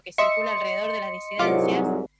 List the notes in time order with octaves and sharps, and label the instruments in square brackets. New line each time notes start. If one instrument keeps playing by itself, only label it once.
[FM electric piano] D#5 C6 C#7 [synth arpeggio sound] E5
[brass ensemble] C2 G#2 F#3 [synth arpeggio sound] F4 D6